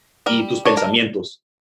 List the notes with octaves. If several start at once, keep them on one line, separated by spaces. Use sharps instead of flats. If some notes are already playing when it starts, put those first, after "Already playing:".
G3 A#4
D4 C#5
A#4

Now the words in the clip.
y tus pensamientos.